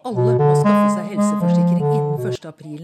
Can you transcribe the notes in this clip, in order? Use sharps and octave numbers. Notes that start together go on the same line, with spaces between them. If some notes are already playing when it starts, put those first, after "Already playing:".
B2
D3
G#3
G#3
F3
D3
B2